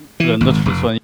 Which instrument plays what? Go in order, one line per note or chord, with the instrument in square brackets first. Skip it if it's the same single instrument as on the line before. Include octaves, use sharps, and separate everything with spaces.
[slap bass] E3
G#1
F1